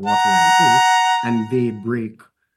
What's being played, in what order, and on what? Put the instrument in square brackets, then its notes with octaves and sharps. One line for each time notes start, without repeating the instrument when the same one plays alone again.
[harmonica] F#5 A#5